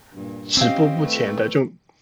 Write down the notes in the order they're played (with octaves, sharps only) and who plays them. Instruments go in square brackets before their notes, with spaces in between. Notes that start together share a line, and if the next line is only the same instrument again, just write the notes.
[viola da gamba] G2 A#2
[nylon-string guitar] C4 F5 [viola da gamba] C#4 G4 D#5
[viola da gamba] A3 B4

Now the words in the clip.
止步不前的。就